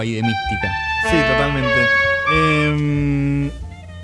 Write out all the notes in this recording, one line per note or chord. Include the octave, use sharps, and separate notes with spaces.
G5
A5
A3
C#5
D6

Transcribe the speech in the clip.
ahí de mística. Sí, totalmente.